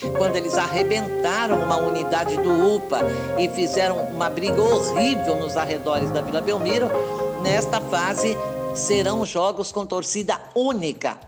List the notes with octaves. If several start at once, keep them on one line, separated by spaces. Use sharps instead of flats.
F2 C#3 G3 C5
C#5
C5 D#5
F4
G4
F2 C#3 F3 G#3 F4 G#4
G#4
G4
F4
G4
F1 F2 C3 G3 A#3 A#4 C#5
C#5 F5
C5 D#5
C#5 F5
C5 D#5
G1 F2 C3 F3 G#3 A#4 C#5
G#4 C5
C#5 F5
A#1 G#2 D#3
D#5
A#4 C#5
C#5
G#4 C5
G#4 C5
C#2 C3 D#3 G3 C4
C5 D#5
F2 C3 G3 C4